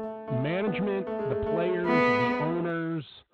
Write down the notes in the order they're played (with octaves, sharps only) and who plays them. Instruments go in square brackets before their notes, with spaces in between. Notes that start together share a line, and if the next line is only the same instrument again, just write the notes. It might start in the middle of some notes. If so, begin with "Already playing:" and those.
Already playing: [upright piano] A3
A3
B3
A3
G#3
A3
A3
[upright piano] A3 [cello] B3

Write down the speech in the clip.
management, the players, the owners.